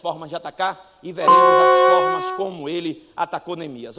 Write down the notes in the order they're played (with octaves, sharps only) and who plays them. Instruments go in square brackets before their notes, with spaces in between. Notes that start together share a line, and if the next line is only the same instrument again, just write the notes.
[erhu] F#4 [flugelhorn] C5 [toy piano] C6